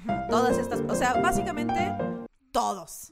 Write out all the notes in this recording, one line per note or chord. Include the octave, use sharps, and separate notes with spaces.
C2 F5
A#2 A#3 A#4
F2 C5
D3 G3 A#3
F2 C5
C3 G3 A#3 F5
C2
A#2 A#3
G5
G2 F5
F3 A#3 C5